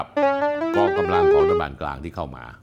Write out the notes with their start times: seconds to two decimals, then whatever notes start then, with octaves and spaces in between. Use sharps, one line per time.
0.17 D4
0.22 C#4
0.41 D4
0.61 E4
0.74 F4
0.87 G4
0.96 G#4
1.05 G4
1.13 G#4
1.22 G4
1.31 G#4
1.40 G4
1.49 G#4